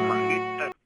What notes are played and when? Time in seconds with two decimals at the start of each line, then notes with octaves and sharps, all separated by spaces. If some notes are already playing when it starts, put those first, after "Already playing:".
Already playing: A2 F#3 F#4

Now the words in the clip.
gaan. Net uh,